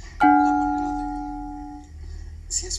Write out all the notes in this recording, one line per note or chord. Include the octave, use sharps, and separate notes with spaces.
D4 F#5 G#5 F6